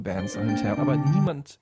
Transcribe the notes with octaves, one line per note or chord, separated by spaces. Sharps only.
D4 C5
A#3
D4 G5
D4
D3
D3
D3 G5